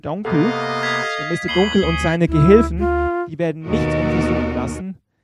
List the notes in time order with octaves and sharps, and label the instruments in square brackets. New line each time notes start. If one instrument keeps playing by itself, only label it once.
[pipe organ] C3 A#3 B3 [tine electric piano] A4 [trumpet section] D#5 F5
[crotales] G#6 B6
[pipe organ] D#2 B5 D#6 [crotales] C7 F#7 G7
[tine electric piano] D2 [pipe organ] G#5 C#6 D#6
[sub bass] D2 [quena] E4
[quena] F4
[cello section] D#2 B2 B3 F#4 A#4 D#5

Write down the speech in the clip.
Dunkel, der Mr. Dunkel und seine Gehilfen, die werden nichts unversucht lassen,